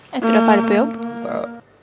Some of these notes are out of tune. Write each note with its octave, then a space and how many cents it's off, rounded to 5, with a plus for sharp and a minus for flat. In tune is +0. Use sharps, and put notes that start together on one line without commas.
A#3 -35
A#3 +10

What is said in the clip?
Etter du er ferdig på jobb? Da,